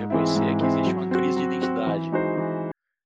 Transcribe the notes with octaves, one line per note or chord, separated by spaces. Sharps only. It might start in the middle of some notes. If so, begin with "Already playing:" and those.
Already playing: G#2
E3 G#3 C4 E4
G#2
E3 G#3 C4 E4
F#3
C4 F#4
F#3
C4 F#4
E3
G#3 D#4 F#4 C5
E3